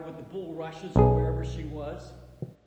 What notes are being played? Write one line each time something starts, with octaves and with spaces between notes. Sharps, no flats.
B1 G#4